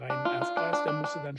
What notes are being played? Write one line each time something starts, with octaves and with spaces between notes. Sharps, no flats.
D4
F4
F4
D4
D4
D4
D4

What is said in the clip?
Rhein-Erf-Kreis, der musste dann